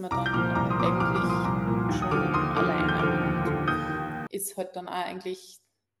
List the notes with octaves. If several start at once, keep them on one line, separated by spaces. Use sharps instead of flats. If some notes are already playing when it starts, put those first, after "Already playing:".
C2 A#5 D6
G6
A#2 F3 D6 F6
C2 A#5 D6
C6 D#6
A#2 F3 D6
C6 D#6
C2 D6 F6
D6 F6
A#2 F3
C6 D#6
C2 A#5 D6
A#2 F3
D#2
D#6
D3 F3 D6 F6
D#2 C6 D#6
D3 F3 D6 F6
D#2 F6
G6
D3 F3 D6 F6
D#2
D3 F3
D#2 D#6 G6
D#3